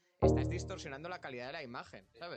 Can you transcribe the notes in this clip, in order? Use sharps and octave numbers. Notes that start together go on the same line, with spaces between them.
D#2 A#2